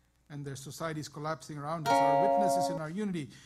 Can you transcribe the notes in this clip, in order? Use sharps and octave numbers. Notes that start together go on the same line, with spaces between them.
C#4 A#4 F5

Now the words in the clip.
and their societies collapsing around us. Our witness is in our unity.